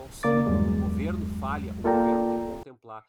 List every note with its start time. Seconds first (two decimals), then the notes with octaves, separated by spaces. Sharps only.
0.23 C#3 A#3 D5 D6 A6
0.46 E2 G2 F#3 G#3
1.84 A#3 F4 A4 D5 G5 A#5